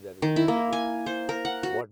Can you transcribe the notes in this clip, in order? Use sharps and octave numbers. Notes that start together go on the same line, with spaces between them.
D#3
E4
A#3
G#5
C5
A#4
F#5
F#4